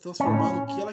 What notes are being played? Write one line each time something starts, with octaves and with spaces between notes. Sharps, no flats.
C#4
A2
C#4